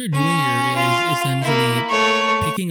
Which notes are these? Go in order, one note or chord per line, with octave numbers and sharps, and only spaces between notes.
C#4
F4
A#3 E4
A3 C#5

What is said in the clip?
you're doing here is essentially picking